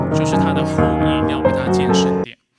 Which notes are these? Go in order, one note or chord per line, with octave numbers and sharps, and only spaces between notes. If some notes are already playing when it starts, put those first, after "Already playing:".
Already playing: F#1 C3 D#3
D#3
F#2
D#3
D#2
D#3
D#2
F#1 C5
F#2 F#4
F#2 A4